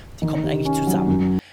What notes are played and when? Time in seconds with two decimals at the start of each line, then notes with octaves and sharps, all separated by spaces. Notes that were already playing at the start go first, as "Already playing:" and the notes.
0.22 D#3
0.43 C3
0.65 C#4
0.87 F#3
1.08 F#2